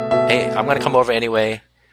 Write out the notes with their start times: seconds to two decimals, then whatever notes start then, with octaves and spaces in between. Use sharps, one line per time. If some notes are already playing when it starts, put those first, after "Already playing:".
Already playing: B2 A3 E5
0.11 B2 E5
0.45 A3
0.76 B2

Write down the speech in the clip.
hey, I'm gonna come over anyway.